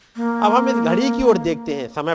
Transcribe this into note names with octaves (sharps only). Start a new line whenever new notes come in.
A#3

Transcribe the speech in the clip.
अब हम इस घड़ी की ओर देखते हैं समय